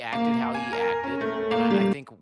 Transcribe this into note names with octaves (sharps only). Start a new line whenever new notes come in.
A#3
G#5
A#4
C#4
A3
A#3
G3